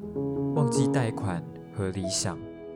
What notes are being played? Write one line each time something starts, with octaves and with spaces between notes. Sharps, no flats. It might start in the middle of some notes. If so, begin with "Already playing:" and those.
C#3
C#3
A#3
C#3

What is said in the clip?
忘记贷款。和理想，